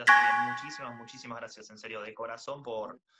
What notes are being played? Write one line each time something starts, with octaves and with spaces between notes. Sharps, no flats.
G#5 C#6 F#6 G#6 A#6 B6